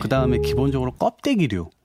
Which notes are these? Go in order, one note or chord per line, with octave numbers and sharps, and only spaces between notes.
D2 G#4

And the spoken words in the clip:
그 다음에 기본적으로 껍데기류,